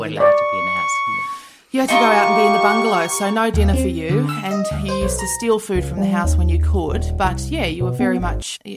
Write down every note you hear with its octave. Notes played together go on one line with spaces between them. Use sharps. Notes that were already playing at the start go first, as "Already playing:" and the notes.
D5 C#6
D#4 F4 G4 A#4 C#6
D#2
C4
D3
E6
D#5
D2
C5
B1
A#5
C#2
G3
D#2
D#1
C2
B2
B3
G#1